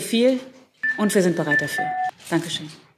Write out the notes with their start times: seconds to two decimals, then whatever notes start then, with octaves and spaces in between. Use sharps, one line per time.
0.83 A6
1.51 A6
1.78 F#5